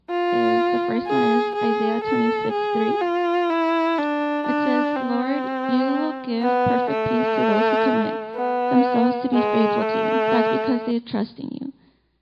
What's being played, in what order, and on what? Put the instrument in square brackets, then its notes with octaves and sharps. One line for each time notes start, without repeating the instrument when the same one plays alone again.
[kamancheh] F4
G#4
G#4
A4
G#4
F4
E4
D4
D4
C4
B3
A3
B3
G#3
A3